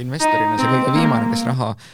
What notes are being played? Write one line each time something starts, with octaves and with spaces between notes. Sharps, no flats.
D#4
C4
A#3